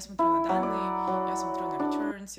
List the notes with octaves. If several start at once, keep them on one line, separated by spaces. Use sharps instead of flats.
E4
F#3
D5
F#3
D4